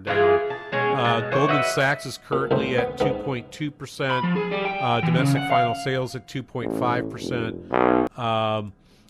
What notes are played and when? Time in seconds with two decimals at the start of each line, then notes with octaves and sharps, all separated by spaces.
0.07 E3 G#3 F4 G#4
0.50 A5
0.72 B2 G#3 C#4 G#4
1.04 B2 G#3 A5
1.32 E3 C5 C#5
1.48 F#4 B4 D#5 E5
2.32 A#2
2.51 C2 A2 C5
2.78 B3
3.00 G#2 B3
4.10 B5
4.23 F3
4.35 G#4
4.51 G3
4.65 G5
5.03 E3
5.18 C#3
5.36 F#5
5.50 F5
6.62 A1
7.20 F1
7.71 B1